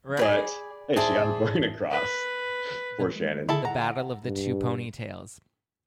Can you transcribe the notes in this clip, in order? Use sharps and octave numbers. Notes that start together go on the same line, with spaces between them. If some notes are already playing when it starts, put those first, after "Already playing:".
G#4 D5 B5
G#4 C5 D5 E5 A5 C6
B4
G#3
D3 E4 G#4 A4 A5
F#5 A#5
G2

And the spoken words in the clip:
Right. But hey, she got her point across for the, Shannon. The battle of the two ponytails.